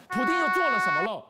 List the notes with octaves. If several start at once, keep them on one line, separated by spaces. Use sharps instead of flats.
F#4